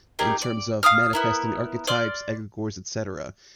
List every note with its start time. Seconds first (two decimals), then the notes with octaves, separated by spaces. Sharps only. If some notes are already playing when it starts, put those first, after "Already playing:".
0.19 D#4 G4 G#4 A#4
0.42 D5
0.83 F5 A#5 D#6 F6
1.13 B3 E4 A#4
1.87 D5 C6 F6